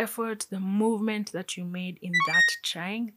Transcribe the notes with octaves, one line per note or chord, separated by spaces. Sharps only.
B6
C#6
D7
A#6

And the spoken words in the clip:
effort, the movement that you made in that trying,